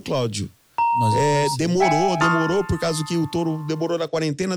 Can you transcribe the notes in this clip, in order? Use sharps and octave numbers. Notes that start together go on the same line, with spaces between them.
A#5
E5 G5 G#5 C#7
A5 C6 C#6 D#6 F6 A6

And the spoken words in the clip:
Cláudio. Nós É, conhecemos. demorou, demorou, por causa que o touro demorou na quarentena,